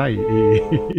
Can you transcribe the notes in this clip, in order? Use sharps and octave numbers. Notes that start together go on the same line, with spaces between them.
A4
G#2